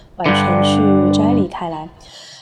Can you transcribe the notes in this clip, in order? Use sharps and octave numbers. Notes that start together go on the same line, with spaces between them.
G2 D3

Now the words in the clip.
完全去摘离开来。